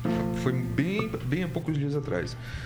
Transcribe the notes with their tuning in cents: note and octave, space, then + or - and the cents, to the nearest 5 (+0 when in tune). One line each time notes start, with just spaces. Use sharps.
F3 -10 A3 +35